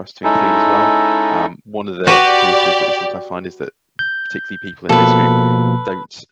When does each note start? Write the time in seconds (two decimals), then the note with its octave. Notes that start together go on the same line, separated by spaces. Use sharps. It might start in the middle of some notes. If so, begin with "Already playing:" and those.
0.24 G#3 C#4 D#4 E4 A4
2.07 F#4 G4 B4 D5
3.99 G6
4.89 B2 F3 A#3 A4 B4